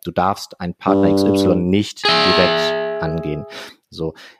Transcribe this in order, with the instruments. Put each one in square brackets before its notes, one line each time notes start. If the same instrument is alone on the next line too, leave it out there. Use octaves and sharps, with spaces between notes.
[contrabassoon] G2
[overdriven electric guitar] G#4 E5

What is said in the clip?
Du darfst einen Partner XY nicht direkt angehen. So.